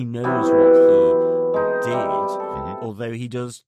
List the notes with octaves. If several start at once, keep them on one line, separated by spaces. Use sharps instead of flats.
C3 E3 F#3 B3
G#3 D#4
G3 E5
A4